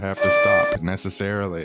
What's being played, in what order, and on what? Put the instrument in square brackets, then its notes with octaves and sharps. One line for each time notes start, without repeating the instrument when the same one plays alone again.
[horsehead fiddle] D5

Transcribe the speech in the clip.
have to stop necessarily.